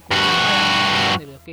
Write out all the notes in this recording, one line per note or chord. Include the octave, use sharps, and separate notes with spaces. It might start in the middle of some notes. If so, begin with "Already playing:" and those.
G2 F#4